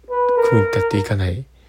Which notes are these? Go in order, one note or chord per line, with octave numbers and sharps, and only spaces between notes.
B4
A#4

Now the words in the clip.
組み立っていかない